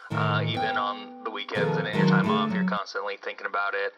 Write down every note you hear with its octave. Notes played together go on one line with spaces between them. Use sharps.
A2 D#3 E3
B3 G5
B2 D#3 F3 B3 G#4 A4
D#3 E3 F#3 G#3 D4 D#4
D3 A3 G#4
F#3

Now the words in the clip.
Uh, even on the weekends and in your time off, you're constantly thinking about it